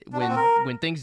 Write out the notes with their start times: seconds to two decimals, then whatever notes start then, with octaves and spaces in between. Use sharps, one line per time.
0.13 D4
0.21 F#4
0.28 C4
0.36 A#4